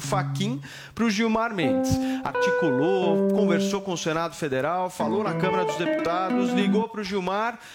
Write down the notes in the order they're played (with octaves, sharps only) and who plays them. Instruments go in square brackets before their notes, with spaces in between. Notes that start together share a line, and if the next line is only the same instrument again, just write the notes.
[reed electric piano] C#3
[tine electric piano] C4
B4
G3
[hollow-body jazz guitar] A2
E3
A4
D5
D#4
E4
B3
B3
G3